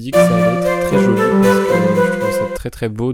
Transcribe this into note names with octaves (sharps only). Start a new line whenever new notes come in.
F3 D5
D5
C5
G3 B4
A4
G3
B4
F3 C5
B4
C5